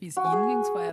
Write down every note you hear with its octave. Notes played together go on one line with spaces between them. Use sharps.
F#4
G#5
G#4